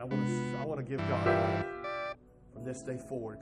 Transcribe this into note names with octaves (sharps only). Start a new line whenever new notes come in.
C3 G#3 B3 D4
F4
G2 E3
F4 G4 A#4 B4 E5 E6
D5